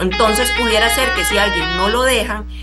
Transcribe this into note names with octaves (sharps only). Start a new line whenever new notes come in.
G#4
G#4
G#4
A#4
G#4
G#4
F#4
G#4
A#4
F#4